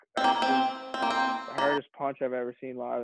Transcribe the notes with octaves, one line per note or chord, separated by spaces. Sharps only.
C4
A#3
C4
C4
A#3
C4
A#3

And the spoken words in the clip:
I it was the hardest punch I've ever seen live.